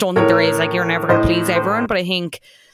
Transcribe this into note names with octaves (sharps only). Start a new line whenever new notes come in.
A2 A#4 C#5
A2 C5 D#5
C5